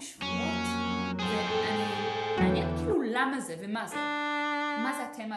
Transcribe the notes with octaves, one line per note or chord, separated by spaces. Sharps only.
F2 F#3 A#3 C#4
G#4 A4 C5 G5
E2 D3 E3 F#3 F#4
D4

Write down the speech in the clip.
שבועות, ואני, מעניין כאילו למה זה ומה זה. מה זה התמה